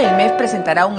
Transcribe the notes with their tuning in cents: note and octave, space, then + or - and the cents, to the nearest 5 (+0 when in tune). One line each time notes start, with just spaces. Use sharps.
F#4 +5 D5 +0